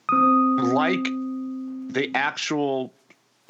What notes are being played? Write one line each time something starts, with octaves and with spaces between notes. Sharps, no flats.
C4 D#6